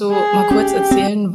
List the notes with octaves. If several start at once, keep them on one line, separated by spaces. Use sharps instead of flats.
G#4
C#4 G4
C4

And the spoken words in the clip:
du mal kurz erzählen,